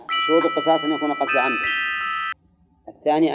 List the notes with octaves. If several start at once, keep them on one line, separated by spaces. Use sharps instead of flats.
E6 B6 D7 F#7
D#6 E6 G6 A6 D#7 E7
B6 F7 G7
E6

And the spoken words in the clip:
شروط القصاص أن يكون القتل عمدا. الثاني